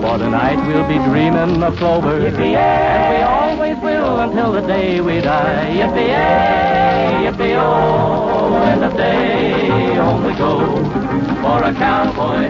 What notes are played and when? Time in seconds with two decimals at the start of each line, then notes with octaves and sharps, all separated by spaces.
0.24 C#4
0.34 C4
0.48 C4
0.54 C#4
0.74 C#4
0.94 C4
1.08 G#3
1.14 A#3
1.34 C#4
2.33 A#3
2.53 C3
2.73 C3
2.83 A#2
2.93 C3
3.03 G#3
3.14 G#3
3.26 A#3
3.40 A#3
4.33 C4
4.43 G#3
4.53 F#3
4.63 F#3
4.73 G#3
4.93 F#3
5.13 F3
5.33 F3
5.53 G#3
5.63 A#3
5.73 A#3
5.83 F#3
5.93 C4
6.03 C#3
6.13 D#3
6.23 F3
6.33 F#3
6.53 F3
7.52 D#3
8.32 F#3
8.42 G#3
8.52 A#3
8.63 G#3
8.73 F#3
8.87 F3
8.92 F#3
9.12 C4
9.24 A#3
9.32 C4
9.53 C4
9.60 C#4
9.67 C4
10.32 A#3
10.52 G#3
10.62 C4
10.71 A#3
10.87 C#4
10.92 C4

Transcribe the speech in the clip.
For tonight we'll be dreaming of clover. Yippee-yay. And we always will until the day we die. Yippee-yay, yippee-oh, in the day home we go. For a cowboy